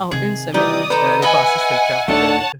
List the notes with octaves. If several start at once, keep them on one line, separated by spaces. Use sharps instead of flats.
C3 D#3 G#4
E3 G3 D#4 D5 D#6
D#4 A4 B4 A#5
D#5 E5 F#5 G#5 B5
D#2 A3 D4 D#4 A4 C#5 F#5 A5